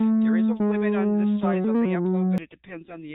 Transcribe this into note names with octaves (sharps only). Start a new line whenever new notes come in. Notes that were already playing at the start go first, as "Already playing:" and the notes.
Already playing: A3
G#3
G3
F#3
A3
A#3
F#3
F3
F#3